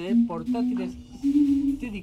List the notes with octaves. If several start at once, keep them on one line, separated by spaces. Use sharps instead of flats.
A#3
B3
C#4
D4
C#4